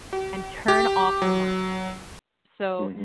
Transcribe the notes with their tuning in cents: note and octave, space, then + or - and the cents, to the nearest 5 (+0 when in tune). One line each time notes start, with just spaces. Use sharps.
G4 -45
G4 -5
F#3 +15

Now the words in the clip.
and turn off the mind. So, mm-hmm.